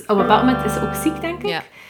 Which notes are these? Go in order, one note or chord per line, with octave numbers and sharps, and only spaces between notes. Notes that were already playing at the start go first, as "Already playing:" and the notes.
D2 G3 B3 A4 F5 D#6